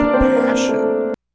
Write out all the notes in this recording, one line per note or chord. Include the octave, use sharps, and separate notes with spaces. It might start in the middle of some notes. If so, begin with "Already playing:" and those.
Already playing: A#3 D4 A#4 D5
C4 C5
A#3 A#4
A3 A4